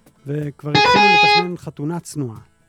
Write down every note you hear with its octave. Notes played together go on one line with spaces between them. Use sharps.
G#4
B4
G#4